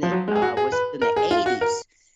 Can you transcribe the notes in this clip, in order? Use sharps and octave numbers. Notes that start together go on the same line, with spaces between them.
F3
F#3
G#3
G#4
F#4
G#4
B4
A#4
G#4
F4
F#4
A#4